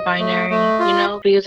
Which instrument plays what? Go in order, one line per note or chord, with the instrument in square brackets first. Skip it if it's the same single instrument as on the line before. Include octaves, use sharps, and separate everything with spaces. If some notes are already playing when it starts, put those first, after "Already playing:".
Already playing: [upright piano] D#5
[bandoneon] A3
A3
F4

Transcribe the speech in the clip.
binary, you know, because